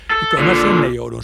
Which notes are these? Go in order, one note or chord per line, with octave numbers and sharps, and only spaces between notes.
A4
A#2 D3